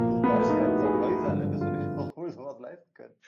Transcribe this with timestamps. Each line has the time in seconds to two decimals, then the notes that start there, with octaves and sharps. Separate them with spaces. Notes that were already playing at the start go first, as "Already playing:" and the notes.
Already playing: B1 A#2 F3 A#3
0.24 B3
0.32 A3
0.41 A#3
0.49 D#4
0.58 E4
0.67 F#4
0.75 G4
0.84 G#4
0.93 F#4
1.26 G#1 G2 D3 F3
1.61 F4